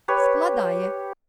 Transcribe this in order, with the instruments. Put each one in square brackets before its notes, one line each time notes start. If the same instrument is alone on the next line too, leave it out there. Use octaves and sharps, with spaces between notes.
[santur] G4 B4 C#5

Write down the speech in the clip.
складає